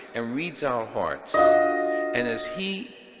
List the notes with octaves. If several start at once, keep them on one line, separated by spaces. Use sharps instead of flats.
D3 F4 F#4 D#5